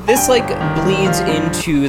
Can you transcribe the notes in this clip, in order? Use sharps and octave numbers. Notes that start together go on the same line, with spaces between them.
G#5
G2 G5
G1
D#3
G3
F3 F5
G2